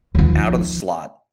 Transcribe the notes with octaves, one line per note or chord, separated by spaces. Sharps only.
D#2 F3